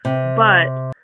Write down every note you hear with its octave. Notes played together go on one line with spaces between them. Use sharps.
C3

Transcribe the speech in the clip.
but